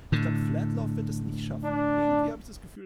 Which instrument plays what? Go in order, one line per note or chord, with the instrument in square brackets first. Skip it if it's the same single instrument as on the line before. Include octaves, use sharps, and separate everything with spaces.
[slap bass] A2 D3
[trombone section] D4